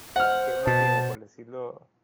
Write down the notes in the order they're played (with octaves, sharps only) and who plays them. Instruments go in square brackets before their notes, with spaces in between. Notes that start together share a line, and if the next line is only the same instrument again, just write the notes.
[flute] C5 [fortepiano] F#5 F6
[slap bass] B2 [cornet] A5